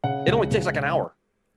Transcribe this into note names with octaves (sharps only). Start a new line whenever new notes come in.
C#3 F#5
C#2
C#2
C#3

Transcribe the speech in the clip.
it only takes like an hour.